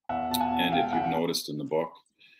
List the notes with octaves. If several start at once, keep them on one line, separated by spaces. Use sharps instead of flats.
E2 E5 F#5
B2 A5
F#5 G#5
E2
G#3 F5 G5
E2 F#5 G#5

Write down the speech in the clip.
and if you've noticed in the book,